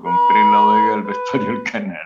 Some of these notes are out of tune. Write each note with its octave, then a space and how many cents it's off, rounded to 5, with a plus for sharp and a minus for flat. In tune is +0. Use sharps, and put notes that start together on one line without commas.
B4 -40
B4 +5